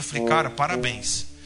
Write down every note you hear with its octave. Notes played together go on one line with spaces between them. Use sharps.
A#2
B2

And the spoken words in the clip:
Eu falei, cara, parabéns.